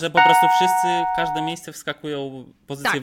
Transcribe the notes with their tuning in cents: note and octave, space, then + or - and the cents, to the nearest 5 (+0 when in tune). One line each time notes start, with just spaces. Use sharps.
F#5 -5 A#5 +0